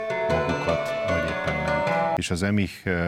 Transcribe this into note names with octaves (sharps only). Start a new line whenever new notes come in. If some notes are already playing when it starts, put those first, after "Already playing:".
Already playing: A3
F#3
D3 B4
D4
A3 D5
D4
D4 C#5
F#3
F#3
D4
E3